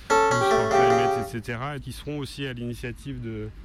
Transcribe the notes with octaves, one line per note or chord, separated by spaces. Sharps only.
C#4 A4
C#4
G4
A3
C#3 G4
C#3